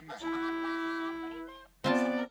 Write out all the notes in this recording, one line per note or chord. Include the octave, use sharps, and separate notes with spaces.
E4
B3 C4 F4 D5 A5